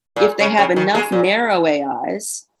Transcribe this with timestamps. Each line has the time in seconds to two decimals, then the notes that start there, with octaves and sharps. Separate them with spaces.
0.16 A#2
0.40 C#3
0.59 C#3
0.76 D#3
0.95 G#3
1.12 A#2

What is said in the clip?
if they have enough narrow AIs